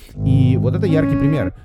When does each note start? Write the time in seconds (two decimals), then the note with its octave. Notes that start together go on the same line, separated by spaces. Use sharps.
0.17 G#1
0.89 C#4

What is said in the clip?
И вот это яркий пример.